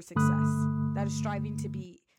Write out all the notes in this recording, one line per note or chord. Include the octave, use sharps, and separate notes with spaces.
G2 D3 A3 B5 D#6 F#6